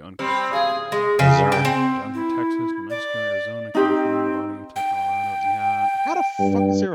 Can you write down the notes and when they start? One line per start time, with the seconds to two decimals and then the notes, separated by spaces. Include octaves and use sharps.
0.19 G3 C4
0.53 G#4 F5
0.92 G#3
1.19 C#3
1.52 G5
1.65 C4
2.15 E4
2.90 D5
3.75 C4 D#4 G4
4.76 G5
6.39 G2